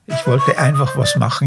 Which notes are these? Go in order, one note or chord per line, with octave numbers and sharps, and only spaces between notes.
E5
B4
C#6
D#5
D#6
C5
D5